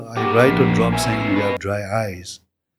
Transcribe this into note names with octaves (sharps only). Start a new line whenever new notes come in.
A#3 F#4 G4
A#1 B6 C7
B2 C#4 E5 G#5
C7
B4 D#5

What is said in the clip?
I write a drop saying you have dry eyes